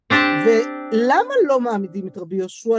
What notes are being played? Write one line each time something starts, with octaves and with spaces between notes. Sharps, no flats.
C4 D4 G4 A5